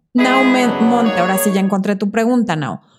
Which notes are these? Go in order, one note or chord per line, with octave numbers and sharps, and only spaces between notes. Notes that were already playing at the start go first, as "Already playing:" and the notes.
G#3 B3 E4 G#4
F#2 C#3 F#3 B3 D4
A#3 D#4 G#4 C#5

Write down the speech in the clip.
Nau Monte, ahora sí ya encontré tu pregunta, Nau.